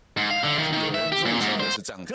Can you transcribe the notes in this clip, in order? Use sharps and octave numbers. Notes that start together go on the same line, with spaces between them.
G#2
F5
D3
D#3
D#3
E5
G4
A#2
G#2
C5